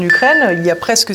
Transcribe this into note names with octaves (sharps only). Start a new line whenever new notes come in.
A6